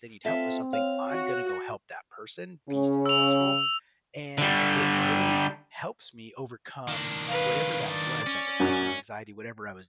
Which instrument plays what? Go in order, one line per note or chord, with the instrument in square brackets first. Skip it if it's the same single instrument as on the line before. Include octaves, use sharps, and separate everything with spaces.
[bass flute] C4 [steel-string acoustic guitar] F4 A4 E5
[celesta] C#5 [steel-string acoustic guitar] F5
[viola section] F#4
[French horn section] C#3 C#4
[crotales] E6 F7
[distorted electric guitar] D3 G3
D#3 D4
[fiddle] B4 F5
D5
[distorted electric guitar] C#4
[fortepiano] F#2